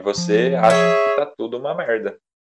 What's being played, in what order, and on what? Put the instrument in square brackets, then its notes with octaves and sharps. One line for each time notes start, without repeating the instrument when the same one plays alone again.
[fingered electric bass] F3
[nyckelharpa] G#4 [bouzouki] C#5 [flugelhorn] E5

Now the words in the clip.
Você acha que tá tudo uma merda,